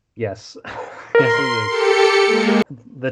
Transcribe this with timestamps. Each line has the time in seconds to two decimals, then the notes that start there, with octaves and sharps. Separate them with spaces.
1.15 A#4 C6
1.68 G4 A4 C#7
2.26 G#3 A#3